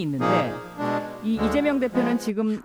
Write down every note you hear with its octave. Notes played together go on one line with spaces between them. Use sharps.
A#2 F3 A#3 D#4 G#4
B2 G#3 D4
D2 D3 G#3
F3 G#3 B3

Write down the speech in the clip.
있는데 이 이재명 대표는 지금